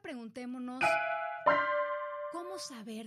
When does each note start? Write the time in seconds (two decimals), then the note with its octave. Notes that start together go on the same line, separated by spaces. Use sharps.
0.81 E5 F5 G#5 F#6 D7 D#7
1.46 D5 C6 F6 G6 B6